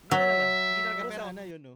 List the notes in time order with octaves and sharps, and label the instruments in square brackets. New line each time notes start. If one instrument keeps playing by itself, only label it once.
[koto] F#3 [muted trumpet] E5